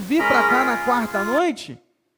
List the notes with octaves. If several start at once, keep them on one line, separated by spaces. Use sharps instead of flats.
G#3 C#4 A#4 D#5 A#5 B5
F4 G#4
F4